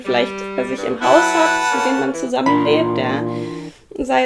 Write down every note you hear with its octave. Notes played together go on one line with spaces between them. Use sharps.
G3
G2
F#3 E4 B4 F#5 A5
A3 A#3 C#4
E3
A#2 E3 D4 F4 A#4 B5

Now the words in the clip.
vielleicht bei sich im Haus hat, mit denen man zusammenlebt, ja. Sei